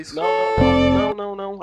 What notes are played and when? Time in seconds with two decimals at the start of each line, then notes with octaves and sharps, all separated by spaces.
0.21 A4 C#5
0.58 F1 C4 D5